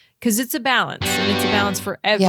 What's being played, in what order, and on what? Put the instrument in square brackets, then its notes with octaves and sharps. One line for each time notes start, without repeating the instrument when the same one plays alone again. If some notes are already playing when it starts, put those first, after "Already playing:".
[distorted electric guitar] G2 G3 [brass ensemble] F#3 B3 F#4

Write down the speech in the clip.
cuz it's a balance and it's a balance for ev- Yeah.